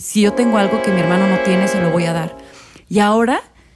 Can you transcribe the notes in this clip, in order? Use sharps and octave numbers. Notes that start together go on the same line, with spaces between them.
A#3 C#4 E4 G4 C5